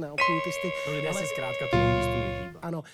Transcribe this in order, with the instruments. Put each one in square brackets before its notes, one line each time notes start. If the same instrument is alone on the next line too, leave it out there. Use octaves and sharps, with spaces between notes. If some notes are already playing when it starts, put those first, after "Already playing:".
[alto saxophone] C#5 [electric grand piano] C6 B6 D#7
[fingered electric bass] C#2 A#2 F#3 [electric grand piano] F4